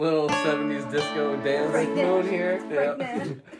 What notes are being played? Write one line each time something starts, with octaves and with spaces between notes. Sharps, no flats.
A3 D4 C#5
C#4 E4 A4 D5 G5